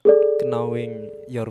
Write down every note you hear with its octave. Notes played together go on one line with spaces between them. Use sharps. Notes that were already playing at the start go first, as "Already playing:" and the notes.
G#4 A4 D5